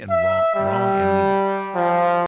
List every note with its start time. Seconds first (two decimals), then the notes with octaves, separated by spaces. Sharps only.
0.10 E5
0.55 G3
1.75 F3